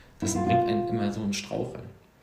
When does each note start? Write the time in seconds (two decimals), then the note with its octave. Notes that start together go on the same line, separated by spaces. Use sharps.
0.22 E4
0.35 F4
0.47 F4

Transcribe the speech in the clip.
Das bringt einen immer so einen Straucheln.